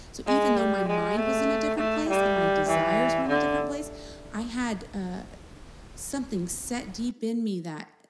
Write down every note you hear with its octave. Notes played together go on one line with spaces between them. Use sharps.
G#3
G3
G#3
A3
A3
G3
E3
D3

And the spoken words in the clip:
So even though my mind was in a different place and my desires were in a different place, I had uh, something set deep in me that